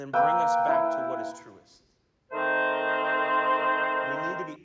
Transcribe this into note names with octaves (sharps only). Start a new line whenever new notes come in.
A#3 B4 G5 E6
E4
D#3 A3 C4 A#4 C5